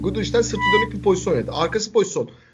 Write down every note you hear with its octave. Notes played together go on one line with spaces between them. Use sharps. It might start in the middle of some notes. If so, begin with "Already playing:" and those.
Already playing: C#2 B2 G#3 D4
B5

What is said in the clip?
Guduric'den sırtı dönük bir pozisyon oynadı. Arkası pozisyon.